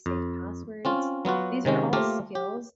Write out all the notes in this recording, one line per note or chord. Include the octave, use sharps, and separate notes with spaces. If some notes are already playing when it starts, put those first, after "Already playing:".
F2
C4 C#4 F4
F#3 B3 F4 F#4
C3 D#3 G#3 C#4
A3 A#3 F4 G4 A#4 C5
G4